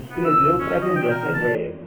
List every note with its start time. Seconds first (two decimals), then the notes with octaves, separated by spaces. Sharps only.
0.10 B3
0.25 E6
0.60 C#4
0.82 D#5
0.96 G5
1.11 A#4
1.34 A5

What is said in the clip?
escreveu para vender essa ideia.